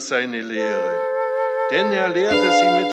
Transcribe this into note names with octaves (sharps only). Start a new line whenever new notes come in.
A4 C5
D4 G#4 B4 F5